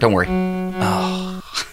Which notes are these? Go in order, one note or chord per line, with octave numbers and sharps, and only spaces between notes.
F#3
F#3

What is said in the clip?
Don't worry. Oh,